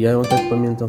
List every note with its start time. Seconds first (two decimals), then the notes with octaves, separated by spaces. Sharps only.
0.24 D5
0.30 G5
0.37 F4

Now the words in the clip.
ja ją tak pamiętam